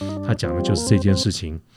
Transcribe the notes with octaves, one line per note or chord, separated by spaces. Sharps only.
G2 D4
D#4
D4
F3 C4
G3
G#3
A#3
G2 C4
C4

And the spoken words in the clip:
他讲的就是这件事情